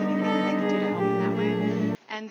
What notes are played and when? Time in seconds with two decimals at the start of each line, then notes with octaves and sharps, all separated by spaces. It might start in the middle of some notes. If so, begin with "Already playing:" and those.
Already playing: D3 G3 B3 D#4
0.21 A4
0.59 G#4
0.98 A#2 F#3 A3 D4 G4
1.36 G#4